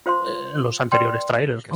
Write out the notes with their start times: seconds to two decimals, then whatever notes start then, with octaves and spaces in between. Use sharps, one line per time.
0.06 F4 C5 F5 C6
0.92 B4 D5 G5 C6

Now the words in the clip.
eh, en los anteriores trailers, Que ¿no?